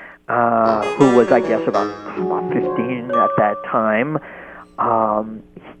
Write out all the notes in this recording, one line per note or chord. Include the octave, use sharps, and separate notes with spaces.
C#2
G#4
G3
F#3
E3
G#2
F3 F#3 G#3 D4 F#4 G#4
D3 F#4
D4 F4 C5 C#5
C#5 D6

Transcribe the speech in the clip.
uh, who was, I guess, about about 15 at that time. Um,